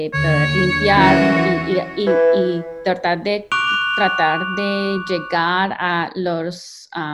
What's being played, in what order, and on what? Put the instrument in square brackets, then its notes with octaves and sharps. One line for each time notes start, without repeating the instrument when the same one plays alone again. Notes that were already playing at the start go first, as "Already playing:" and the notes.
[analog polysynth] D#2 D3 [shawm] C#5
[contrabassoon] F#2 [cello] E3 F#4
[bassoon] E3
[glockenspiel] C#6 D6 F#6 D7 F7